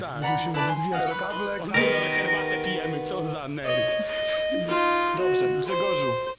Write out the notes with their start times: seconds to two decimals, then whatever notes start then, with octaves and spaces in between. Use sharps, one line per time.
0.22 D5 F#5 A#5 B5
0.54 E4 B4 D5 A5
0.67 G#5 C6
0.92 F#4 D#5 F5
1.06 B4 C#5
1.30 B4 C6
1.74 D#3 B3 G4 A#4
3.64 C#5 D#5
4.08 D#5
4.67 D#4 F4
5.18 F#4
5.66 C5